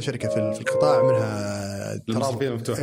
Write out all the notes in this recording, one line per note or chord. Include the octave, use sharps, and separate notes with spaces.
A2 E3 C#5 D#5
B2 A#4 C5
C3 E3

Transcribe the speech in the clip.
شركة في القطاع منها المصرفية المفتوحة.